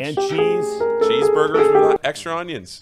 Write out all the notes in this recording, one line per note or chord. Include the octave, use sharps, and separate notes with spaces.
G4
G#4
A#4
A4
G#4
A4
G#4
G4